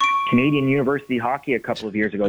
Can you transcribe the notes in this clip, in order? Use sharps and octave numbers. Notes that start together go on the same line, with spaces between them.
C#6 D7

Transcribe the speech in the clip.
Canadian University hockey a couple of years ago.